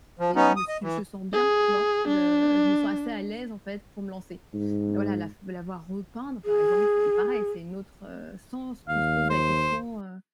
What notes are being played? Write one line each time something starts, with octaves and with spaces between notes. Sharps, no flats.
F3
B3 C#4 D#4
D#6
D#5
E3
G#4
D4
G#2
G#4
D#2 F5
C5